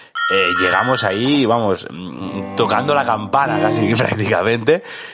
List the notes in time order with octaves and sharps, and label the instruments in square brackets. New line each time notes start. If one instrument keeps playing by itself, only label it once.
[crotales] E6 F6 A#6
C#6 F#6 A6
[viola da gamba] G2 B3
D#3 D#4 F4